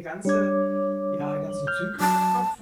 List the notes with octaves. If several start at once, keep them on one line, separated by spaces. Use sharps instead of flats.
G3 D4 C#5 D6 G#6
F6 G6
F#3 A5